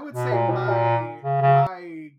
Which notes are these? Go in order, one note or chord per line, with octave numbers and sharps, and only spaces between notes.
B2
A#2
B2
A#2
C#3
C#3